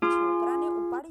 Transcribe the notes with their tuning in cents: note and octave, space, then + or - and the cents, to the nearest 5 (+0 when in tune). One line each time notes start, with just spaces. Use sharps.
F4 -15 G#4 +0 D6 +45